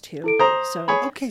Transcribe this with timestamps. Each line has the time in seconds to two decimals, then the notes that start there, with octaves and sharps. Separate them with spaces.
0.24 E4 A4 D7
0.39 C5 A#5 D#6
0.88 G#4 C#5 B5